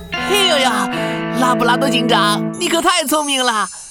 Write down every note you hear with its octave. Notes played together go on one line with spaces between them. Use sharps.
B3 F4
E3 A3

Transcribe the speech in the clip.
嘿呦呀，拉布拉多警长，你可太聪明了。